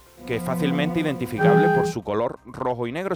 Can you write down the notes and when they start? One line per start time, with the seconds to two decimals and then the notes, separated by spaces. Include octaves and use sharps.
0.18 F3 B3
1.39 E3 F3 G3 G#4 G5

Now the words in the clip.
que es fácilmente identificable por su color rojo y negro.